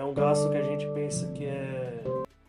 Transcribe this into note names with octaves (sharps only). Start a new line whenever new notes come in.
D3 G3 A4 D5
C3 F3 A3
C3 A3 G4 C5